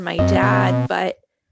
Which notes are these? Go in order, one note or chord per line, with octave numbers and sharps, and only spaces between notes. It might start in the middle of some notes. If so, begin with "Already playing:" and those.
F#2 C4 D#5
B2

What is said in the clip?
my dad. But